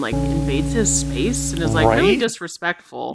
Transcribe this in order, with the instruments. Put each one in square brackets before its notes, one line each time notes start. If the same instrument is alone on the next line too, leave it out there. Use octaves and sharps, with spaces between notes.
[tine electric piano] A#1 D3 C#4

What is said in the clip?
like invades his space and is like really disrespectful.